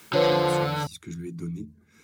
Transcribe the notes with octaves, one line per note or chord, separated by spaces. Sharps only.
D3 F3 B4 C#5